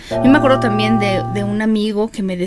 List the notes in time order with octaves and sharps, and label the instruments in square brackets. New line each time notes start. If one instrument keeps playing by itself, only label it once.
[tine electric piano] A#2 [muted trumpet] G4 [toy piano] C#5 E5 A5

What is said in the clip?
Yo me acuerdo también de, de un amigo que me...